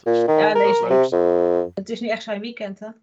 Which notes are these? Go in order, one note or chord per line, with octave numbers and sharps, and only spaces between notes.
A#2
D#3
A#4
C3
F2